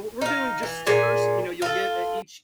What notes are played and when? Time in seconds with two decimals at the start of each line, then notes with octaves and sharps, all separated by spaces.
0.21 D#4 F5
0.63 E3
0.87 A#2 G#4 G#5
1.62 F4 A4